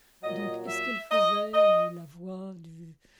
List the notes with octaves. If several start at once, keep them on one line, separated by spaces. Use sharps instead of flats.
A#2 F#3 D#5
E5
D#5
D#5